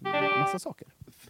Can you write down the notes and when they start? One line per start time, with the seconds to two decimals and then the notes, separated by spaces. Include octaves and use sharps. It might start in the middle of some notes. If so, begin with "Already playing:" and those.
0.05 G4
0.13 D4
0.21 G4